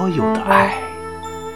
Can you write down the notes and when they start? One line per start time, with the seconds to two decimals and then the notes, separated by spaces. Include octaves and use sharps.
0.17 A3
0.45 G3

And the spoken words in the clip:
有的爱